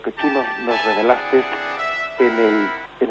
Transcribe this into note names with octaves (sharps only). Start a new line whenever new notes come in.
G4 A5
A4 B4 E5 G#5 A5
C4 D4 E4 G#4 D5 F#5
E5
C4 E4 A#4 F#5 B5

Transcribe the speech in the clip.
que tú nos, nos revelaste en el, en